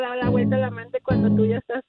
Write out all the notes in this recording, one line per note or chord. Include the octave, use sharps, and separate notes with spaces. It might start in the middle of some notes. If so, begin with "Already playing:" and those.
A2 E3 G#3 C#4
A2 E3 G#3 C#4